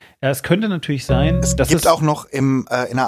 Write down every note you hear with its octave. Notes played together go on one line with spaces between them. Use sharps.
C2 F3 C#5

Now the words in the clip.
Ja, es könnte natürlich sein, Es dass gibt es auch noch im, äh, in der